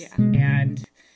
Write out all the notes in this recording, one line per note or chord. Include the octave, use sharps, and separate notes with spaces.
B2 G#3
A#2 C#3